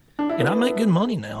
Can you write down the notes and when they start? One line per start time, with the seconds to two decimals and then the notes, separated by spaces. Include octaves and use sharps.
0.19 D4
0.29 E4
0.40 B3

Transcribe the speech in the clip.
and I make good money now.